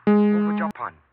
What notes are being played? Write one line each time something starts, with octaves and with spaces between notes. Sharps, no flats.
G#3